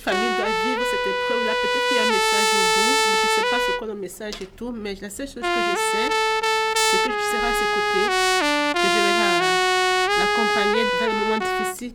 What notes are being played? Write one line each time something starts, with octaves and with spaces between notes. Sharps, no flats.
F#4
A4
B4
A4
B4
F4
A4
A4
A4
A4
G#4
F#4
D4
F4
F#4
G#4
B4
A4
F#4